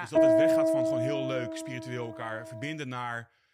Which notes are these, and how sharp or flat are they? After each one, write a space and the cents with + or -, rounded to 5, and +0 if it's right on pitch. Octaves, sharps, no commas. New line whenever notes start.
E4 -40